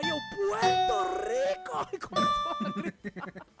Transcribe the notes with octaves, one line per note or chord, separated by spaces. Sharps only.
A5
F#4
D5